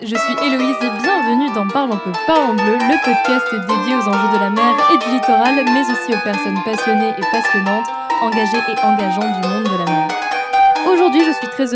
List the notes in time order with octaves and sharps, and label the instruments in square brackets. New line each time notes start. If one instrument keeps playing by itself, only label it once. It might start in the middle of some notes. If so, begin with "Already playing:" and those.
[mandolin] C#4 E5
E4 E5
G4 D#5
A#3 G#5
C#4 A5
E4
G4
A#3
E4
A4 A5
B3 A#5
B3 A5
E4 G5
G#5
A4 G5
B3 F5
B3
D4 C5
G4
A3 A#4
A3
D4 C#5
G4 D5
A3 D#5
A3 G5
D4 G#5
F4 A5
B3 A5
B3 G#5
D4 G#5
F4
G#5
B3 G5
B3
E4 A5
G#5
G4 A5
C4 A#5
C4
E4 A#5
G4 A5
C4 G#5
C4 G5
D#4 G5
G#4 F#5
B3 C5
B3 C#5
D#4 G5
G#4 F#5
G#5
B3 G5
B3 G5
D#4 G#5
G4
B3 A5
B3